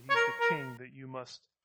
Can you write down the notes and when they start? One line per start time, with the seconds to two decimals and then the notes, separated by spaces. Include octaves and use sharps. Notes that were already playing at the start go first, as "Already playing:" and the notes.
0.10 C#5
0.15 A#4
0.40 A#4